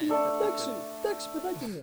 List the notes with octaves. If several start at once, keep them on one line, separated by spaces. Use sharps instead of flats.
A3 D4 A4 D5